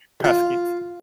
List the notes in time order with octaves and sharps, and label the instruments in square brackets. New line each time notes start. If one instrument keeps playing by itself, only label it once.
[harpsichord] F4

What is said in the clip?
Haskins,